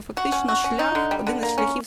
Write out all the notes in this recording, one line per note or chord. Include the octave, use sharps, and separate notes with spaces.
F#4
C#4
F#4
C#4
D#4
D3
G3
D3
A#3
C#4